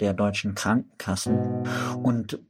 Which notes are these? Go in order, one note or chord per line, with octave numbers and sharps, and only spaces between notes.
G#2 B2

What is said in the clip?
der deutschen Krankenkassen. Und